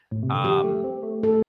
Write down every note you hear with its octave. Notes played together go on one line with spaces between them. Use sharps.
A2
C3
D3
F3 G4
A3
A3
C4
A3
A4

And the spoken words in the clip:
Um,